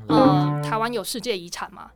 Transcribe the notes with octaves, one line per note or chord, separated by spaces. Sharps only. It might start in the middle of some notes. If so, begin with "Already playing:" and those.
D#3
C4
D3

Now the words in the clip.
呃台湾有世界遗产吗？